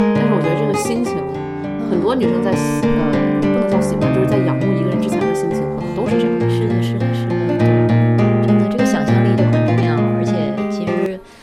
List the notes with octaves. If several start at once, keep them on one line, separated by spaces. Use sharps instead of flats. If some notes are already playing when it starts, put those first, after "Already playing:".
Already playing: G#3 A#4
D3
D#2 G#4
D#2 G#4
G4
F4
F2 G4
D3
G3
F2
D3 A#3
D3
D3 A#3
G3 C4
G3 D4
D2
C3 D#4
C3
G3
D2
F4
D2 G4
D2
F3
G#3
F3 A#3
A#2 A#3
A#2
A#2 C4
F3
D4
A#2 D#4
A#2
G#3 G4
G#3
G#3 C4
A#2
A#2 D4
D#4
A#2 F4
G4
F4
G#3
G#3
G#3 G4
F3 G4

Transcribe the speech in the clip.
但是我觉得这个心情。很多女生在喜呃不能叫喜欢，就是在仰慕一个人之前的心情，可能都是这样的。是的，是的，是的，对，真的，这个想象力就很重要。而且其实，